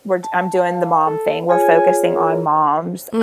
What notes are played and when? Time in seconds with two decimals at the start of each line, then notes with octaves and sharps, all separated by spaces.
0.23 A5
0.66 F5
1.06 A4
1.49 F4 G#4 C#5 G#5
2.15 A#4